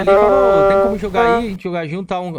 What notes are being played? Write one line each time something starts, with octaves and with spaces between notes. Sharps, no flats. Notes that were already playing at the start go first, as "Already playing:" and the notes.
G3
G#3
G3
A#3